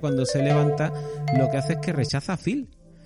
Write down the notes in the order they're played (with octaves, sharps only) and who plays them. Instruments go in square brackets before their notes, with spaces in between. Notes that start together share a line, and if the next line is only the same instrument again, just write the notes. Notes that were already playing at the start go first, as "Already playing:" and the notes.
[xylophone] B4
C5
D5
E5
[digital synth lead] D3 [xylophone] F5
[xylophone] F5
E5